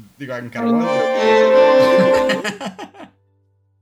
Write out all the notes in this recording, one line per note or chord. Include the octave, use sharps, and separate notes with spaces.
A#3
C5 D5 G5
A3 D#4
C4 D4